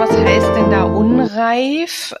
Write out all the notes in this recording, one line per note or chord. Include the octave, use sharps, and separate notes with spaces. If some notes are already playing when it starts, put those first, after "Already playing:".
Already playing: G4 A4
F2 E3 A3 A#4
C5
D5
F2 E3 A3 C5
E3 A3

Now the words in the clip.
Was heißt denn da unreif?